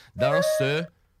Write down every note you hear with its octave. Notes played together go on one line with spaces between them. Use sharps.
D#5
C#5
D#5